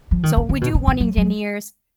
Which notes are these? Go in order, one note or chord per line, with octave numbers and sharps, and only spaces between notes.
F3
D#3
C#3
D#3
B2
C#3
D#3
F#3
F#3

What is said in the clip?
So we do want engineers,